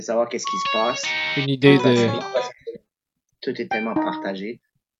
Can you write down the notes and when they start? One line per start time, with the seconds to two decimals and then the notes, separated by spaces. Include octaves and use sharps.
0.44 C#6
0.66 C#5
1.04 D#4 G4 C#7
1.66 F#3
1.79 B4
1.97 G3
2.08 C#4
2.21 G4
2.36 B3
3.71 G5
3.96 D#4